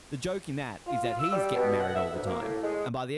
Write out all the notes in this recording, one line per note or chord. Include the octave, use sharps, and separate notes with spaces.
F4
F4
E6
G3
B2
F#5
E5
D2
A#3
A2
G#3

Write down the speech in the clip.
The joke in that is that he's getting married all the time, and by the